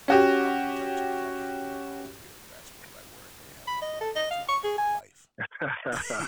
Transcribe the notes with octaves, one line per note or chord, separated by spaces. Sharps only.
C#4 F#4 G4
B5
D#5
A4
D#5
F5
C#6
G#4
G#5